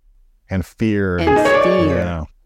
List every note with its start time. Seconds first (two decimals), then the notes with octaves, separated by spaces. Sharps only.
1.27 G#4
1.36 D#4
1.45 C#5
1.54 D5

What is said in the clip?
and fear. and fear Yeah.